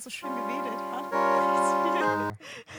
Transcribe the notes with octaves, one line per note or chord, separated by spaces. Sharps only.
G3 C#4 F4
G3 C#4 F4 A#4 C#5
G#3 D#4 G#4 C5